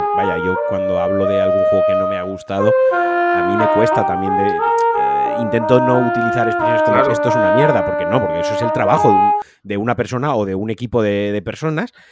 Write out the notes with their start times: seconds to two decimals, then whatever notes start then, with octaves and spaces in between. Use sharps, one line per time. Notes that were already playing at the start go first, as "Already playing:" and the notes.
Already playing: G#4
0.23 A#4
0.56 D5
1.24 D#5
2.59 C5
2.92 F4
3.60 D#4
3.93 G4
4.26 G#4
4.60 A#4
4.94 G#4
5.27 D4
5.60 D#4
5.94 F4
6.60 D#4
6.95 D4
7.28 D#4
7.61 D4
8.62 D#4
8.95 G#4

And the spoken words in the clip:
Vaya, yo cuando hablo de algún juego que no me ha gustado, a mí me cuesta también de... Eh, intento no utilizar expresiones como esto es una mierda, porque no, porque eso es el trabajo de, de una persona o de un equipo de, personas